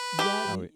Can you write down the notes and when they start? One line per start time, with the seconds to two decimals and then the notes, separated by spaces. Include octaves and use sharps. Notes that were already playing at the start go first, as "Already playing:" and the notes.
Already playing: B4
0.19 G4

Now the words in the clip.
Il y a Ah des- oui.